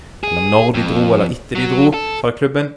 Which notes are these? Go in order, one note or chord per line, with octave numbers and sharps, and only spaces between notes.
G#4
F2
F#3
A4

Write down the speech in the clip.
Eller når de dro, eller etter de dro fra klubben.